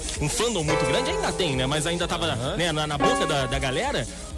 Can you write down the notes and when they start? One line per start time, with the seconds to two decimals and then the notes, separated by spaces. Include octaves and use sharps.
0.68 E3 G4 A4 C5
3.00 C#4 G4 C#5